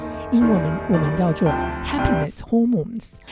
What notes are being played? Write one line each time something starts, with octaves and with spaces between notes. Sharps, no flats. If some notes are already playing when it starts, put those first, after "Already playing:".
Already playing: F1 D#2 D#3 D#5
F1 D#2 D#3 G3
D#2 D#3 G3 D5
D2 C3 F3 G5
D2 C3 G3 G5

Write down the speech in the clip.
因为我们我们叫做 happiness hormones。